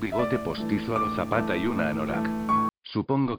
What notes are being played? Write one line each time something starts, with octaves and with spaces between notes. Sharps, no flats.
E5
A2 D5
E3 A3
A2 D6
E3 A3
A2
E3 A3
A2 C#6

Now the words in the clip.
bigote postizo a lo zapata y una anorak. Supongo